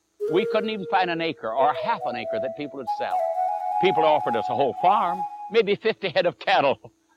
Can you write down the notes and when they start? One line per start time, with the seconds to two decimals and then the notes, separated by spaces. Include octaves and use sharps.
0.20 G#4
0.28 A#4
1.58 B4
1.75 E5
1.79 D#5
2.01 F#5
2.22 E5
2.87 G#5
3.11 F#5
3.19 E5
3.35 F#5
3.48 G#5
3.60 F#5
3.72 G#5
3.84 F#5
3.97 G#5
4.09 F#5
4.20 G#5
4.34 F#5
4.76 F#5
4.81 G#5